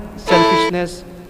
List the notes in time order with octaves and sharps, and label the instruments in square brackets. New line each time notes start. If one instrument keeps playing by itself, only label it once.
[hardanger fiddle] E4 [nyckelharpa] A4